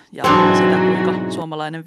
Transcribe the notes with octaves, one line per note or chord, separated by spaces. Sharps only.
G#2 B2 E3 F#3 C4 D4 F#4